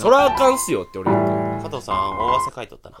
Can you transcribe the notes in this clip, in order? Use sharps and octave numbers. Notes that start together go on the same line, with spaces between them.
G5
A5
B5
C6
A2 E3 G3
C6
C6
B5
C6